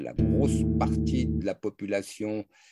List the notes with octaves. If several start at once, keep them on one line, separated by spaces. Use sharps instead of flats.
D#2 A2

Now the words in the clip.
la grosse partie de la population